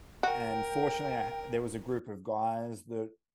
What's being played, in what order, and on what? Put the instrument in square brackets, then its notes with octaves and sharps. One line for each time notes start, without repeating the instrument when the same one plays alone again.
[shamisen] F#4 [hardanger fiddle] A#4 [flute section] G5